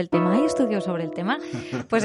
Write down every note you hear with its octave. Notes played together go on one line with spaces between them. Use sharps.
D#4 F4 B4 C#5 D#5 E5